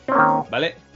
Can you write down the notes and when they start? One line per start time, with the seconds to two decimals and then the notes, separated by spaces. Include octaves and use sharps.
0.08 C4
0.12 C#4
0.15 A#3
0.19 D#3